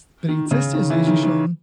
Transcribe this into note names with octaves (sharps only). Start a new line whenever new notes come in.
D#3
D#3
C#3
D#3
E3
D#3
D#3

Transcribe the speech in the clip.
pri ceste s Ježišom